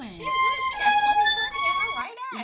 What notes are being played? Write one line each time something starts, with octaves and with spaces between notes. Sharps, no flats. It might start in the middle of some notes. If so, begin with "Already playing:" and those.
C6
G#5
A6
C#6